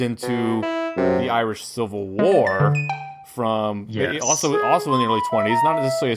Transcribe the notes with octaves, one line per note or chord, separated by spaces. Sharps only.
B2
E4
F#2 C3
G#3
D5
A6
D3
D#7
G5
G#4
C6
B5
E5
A#5
E5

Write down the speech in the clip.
into the Irish Civil War from yes. also also in the early 20s not necessarily a